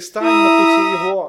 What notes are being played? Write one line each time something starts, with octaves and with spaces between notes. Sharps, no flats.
E4 E5 A#5 D#6